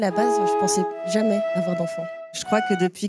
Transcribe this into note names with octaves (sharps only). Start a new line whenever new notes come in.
E4 G#4
E5
F#5